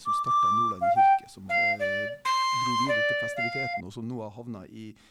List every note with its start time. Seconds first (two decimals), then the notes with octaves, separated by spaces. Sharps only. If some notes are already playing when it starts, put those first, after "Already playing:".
0.06 D6
0.25 D6
0.81 F5
0.96 G5
1.49 F5
1.80 D5
2.25 C6
2.88 D5
3.37 F5